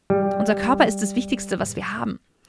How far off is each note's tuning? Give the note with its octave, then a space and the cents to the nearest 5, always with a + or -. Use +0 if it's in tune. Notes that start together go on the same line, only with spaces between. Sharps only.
G3 +10